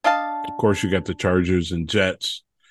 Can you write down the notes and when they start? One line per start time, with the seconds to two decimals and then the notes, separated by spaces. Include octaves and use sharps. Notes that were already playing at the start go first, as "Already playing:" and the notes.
0.04 D4 D#5 F5 A5